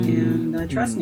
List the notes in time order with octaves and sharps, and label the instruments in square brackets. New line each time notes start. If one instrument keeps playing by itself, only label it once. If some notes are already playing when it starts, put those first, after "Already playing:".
Already playing: [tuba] A#2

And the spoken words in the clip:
and uh, trust mm-hmm.